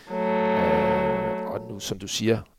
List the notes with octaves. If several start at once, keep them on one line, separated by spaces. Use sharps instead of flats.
F#3 A3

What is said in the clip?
øh, og nu, som du siger,